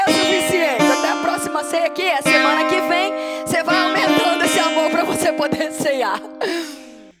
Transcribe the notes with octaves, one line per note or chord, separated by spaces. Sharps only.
C4 D#4
D4 F4
C4 D#4
C4 D#4
D#4
D4 F4
C4 D#4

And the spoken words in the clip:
é o suficiente. Até a próxima ceia aqui, a semana que vem, você vai aumentando esse amor para você poder ceiar.